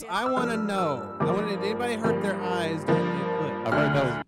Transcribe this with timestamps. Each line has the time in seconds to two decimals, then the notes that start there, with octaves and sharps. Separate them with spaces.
0.15 D6
0.26 E6
0.37 G2 F3 A#3 F6
0.78 E6
1.20 G2 F3 A#3 D6
2.04 G2 F3 A#3
2.88 G2 F3 A#3
3.72 D2 D3 A3 F6